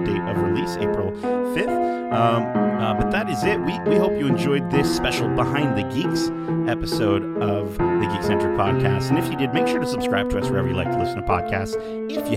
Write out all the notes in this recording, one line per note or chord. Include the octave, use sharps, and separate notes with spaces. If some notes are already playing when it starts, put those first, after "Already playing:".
Already playing: F2
F2
G#3
B3
F4
B2
G#2
G#2
F2
G#3
F3
E2
C3
C4
E3
E3
E3
G#3
F2
G#3
C3
E2
B3
B3
C3
F4
A3
A3
D4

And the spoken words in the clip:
date of release, April 5th. Um, uh, but that is it. We, we hope you enjoyed this special Behind the Geeks episode of the Geekcentric podcast. And if you did, make sure to subscribe to us wherever you like to listen to podcasts, if you